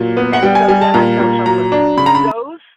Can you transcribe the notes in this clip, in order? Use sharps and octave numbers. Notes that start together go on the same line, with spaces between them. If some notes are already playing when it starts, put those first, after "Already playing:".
Already playing: A#2 F#3
B3
F#5
G3 G5
G#5
G3 G#5
A5
A#2 A#5
A#2
F#3 A#5
D4
C#3 B5
A#5
B5